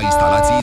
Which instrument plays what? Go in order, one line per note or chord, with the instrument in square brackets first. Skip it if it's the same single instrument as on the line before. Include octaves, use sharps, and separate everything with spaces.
[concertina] D4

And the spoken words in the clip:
instalației